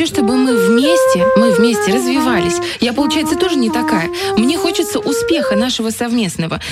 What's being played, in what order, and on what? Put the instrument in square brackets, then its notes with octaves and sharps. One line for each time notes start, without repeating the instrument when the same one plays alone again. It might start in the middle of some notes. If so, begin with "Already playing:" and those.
[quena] G4
G#4
C5
A#4
D5
C5
C5
A#4
G#4
G4
F4
D#4
F4
D#4
D#4
F4
F4
D#4
F4
G4
F4
G4
G#4
A#4
D5
C5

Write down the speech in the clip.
хочу, чтобы мы вместе, мы вместе развивались. Я, получается, тоже не такая. Мне хочется успеха нашего совместного.